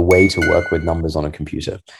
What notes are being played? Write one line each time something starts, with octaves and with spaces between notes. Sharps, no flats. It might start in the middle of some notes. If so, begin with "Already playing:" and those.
C#7
F#6 C7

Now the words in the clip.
way to work with numbers on a computer.